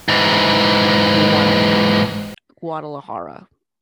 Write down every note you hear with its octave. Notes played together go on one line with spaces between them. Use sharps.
G#2 E3